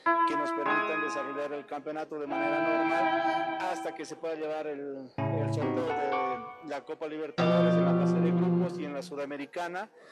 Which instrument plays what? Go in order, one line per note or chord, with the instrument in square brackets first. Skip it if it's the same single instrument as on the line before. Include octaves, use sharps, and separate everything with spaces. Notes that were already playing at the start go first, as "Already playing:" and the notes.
[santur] E4
G#3 G#5 D#6
[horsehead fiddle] E4 G5
[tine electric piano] A2 C#3 C#4 E4
B3 C4 D#4 F#4 G4
A4 B4 F#5 A5
B4 F#5 C#6 D6 F#6
[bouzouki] B2 G4 D5 [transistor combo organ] F3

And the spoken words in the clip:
que nos permitan desarrollar el campeonato de manera normal hasta que se pueda llevar el, el, sorteo de la Copa Libertadores en la fase de grupos y en la Sudamericana